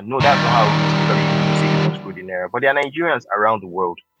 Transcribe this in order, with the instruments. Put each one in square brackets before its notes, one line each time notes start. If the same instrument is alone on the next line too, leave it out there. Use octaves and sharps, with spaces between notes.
[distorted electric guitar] D#3 G3